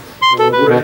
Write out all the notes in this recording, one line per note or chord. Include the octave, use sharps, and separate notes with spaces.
C6
A4
B4
B2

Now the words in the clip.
Lo que ocurre es